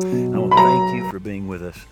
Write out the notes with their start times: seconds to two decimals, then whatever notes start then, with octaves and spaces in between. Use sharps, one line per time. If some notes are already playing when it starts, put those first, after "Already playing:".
Already playing: F#3
0.12 B2
0.34 F#3
0.51 B5
0.57 F#3 A#5